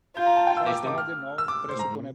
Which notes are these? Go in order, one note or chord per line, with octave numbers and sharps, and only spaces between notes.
F4 G6
A#5
A5
G5
E6
D6
D6
F6
E6
D6
C5
A#5